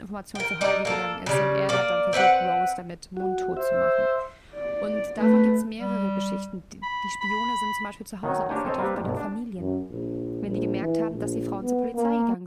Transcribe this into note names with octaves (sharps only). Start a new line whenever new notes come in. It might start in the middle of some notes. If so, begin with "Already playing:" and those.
A#4 G5
G3 D4 D#4
A#3 A4
C#3 G3
A#3 D5
C4 B4 E5 F#5
F#4
C5 E5
D5
A3 B4
G3
B5
B5
D#3 F#3 D#4
A#3 D4 G4 C5 C#5 G#5
C4 A4 C5 C#5 D#5
G3 A#3 C4 G4 B4
B1 G2
D4
F#2
A#1
A#1
E3
A#1
B3
A#3